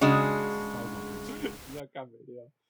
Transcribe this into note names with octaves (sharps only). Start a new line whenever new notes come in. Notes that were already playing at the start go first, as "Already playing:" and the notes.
C#3 G#3 D4 F#4